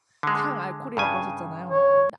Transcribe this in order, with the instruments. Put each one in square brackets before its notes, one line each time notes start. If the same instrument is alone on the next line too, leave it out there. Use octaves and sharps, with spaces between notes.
[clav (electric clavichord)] D3 G#3
G2 C#3 G#5
[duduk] C#5